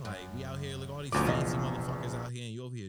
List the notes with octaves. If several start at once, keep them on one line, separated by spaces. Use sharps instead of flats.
F#2
G1 D2 F3 F#3 C#4 D6
A#1 E2 C3 F4 D#5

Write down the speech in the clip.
Like, we out here, look, all these fancy motherfuckers out here, and you over here